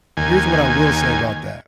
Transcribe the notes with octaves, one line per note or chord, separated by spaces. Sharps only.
D#2 G#5